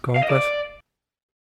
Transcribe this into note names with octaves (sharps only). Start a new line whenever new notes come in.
F5
D#5
D5